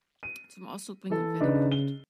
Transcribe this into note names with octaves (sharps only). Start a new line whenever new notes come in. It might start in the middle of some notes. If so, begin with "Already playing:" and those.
D#7
E3 A4
C#3 D4 D#4 B4
G7